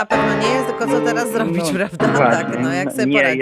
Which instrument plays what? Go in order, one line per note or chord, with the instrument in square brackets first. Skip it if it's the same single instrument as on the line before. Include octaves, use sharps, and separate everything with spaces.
[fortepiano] A1 D2 A3 C#4 D#5 A5
G4 A4 C6
A4 C5 A#5
A#2 C#3 E3 G#3